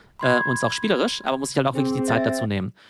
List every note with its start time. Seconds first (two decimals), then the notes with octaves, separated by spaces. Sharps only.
0.19 B5 C6 G#6
1.75 C4 G#4
2.08 E5 A6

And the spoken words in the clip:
äh, und ist auch spielerisch, aber muss sich halt auch wirklich die Zeit dazu nehmen.